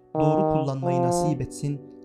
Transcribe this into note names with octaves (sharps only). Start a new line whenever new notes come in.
D#3
F3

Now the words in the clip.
doğru kullanmayı nasip etsin.